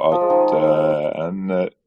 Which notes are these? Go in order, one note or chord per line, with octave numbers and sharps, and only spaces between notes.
F3
G#3
D#3